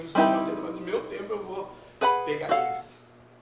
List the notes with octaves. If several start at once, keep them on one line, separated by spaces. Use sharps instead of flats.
G3 C4 D#4 E4 G4
G#4 B4 F#5 A5 B5
F#4 A4 F5 F#5